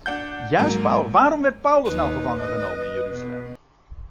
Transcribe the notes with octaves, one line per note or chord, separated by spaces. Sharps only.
D4 F#5 G6
G#2 F#3 A#3
D#2 D#4 B4
D#5
B2